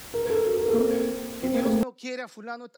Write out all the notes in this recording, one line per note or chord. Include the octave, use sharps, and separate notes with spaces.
A#4
A#4
A4
F#4
A#4
A4
A#3
C4
C4
A#3
A3